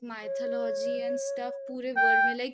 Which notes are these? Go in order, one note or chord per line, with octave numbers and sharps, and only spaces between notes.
C#5
G5